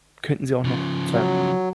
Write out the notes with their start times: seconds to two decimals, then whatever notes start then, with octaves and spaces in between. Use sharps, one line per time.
0.65 C#3 F3
1.13 F#3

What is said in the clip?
könnten sie auch noch zwei